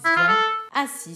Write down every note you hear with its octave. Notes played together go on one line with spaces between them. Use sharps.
E4
F4
A4